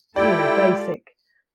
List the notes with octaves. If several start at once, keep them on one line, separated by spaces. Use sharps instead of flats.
G#3 E4 F4 G4 A4 D5 G5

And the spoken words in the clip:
you know basic